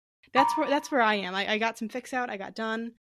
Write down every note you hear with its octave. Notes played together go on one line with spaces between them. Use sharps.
A#5 B5 D6